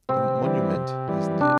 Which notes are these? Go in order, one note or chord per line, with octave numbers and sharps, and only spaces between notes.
C3 C4
E3 G3
C3
E3 G3
C3 D4